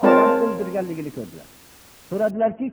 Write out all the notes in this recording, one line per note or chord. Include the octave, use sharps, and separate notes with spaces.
G#3 C4 F4 A#4 C#5 A5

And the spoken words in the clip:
odam o'ldirganligini ko'rdilar. So'radilarki